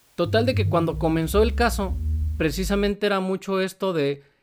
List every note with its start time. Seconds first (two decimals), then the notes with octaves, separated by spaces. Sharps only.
0.25 G#2
0.48 G2
0.65 D#3
0.93 A#1
1.31 C#2
1.66 A#1
1.88 D#2
2.21 G#1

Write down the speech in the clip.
Total de que cuando comenzó el caso precisamente era mucho esto de